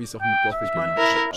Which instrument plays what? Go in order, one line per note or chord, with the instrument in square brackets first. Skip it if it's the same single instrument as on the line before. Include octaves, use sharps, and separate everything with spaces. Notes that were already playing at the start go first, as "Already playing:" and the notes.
[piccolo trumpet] G5
E5
[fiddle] E4 A#4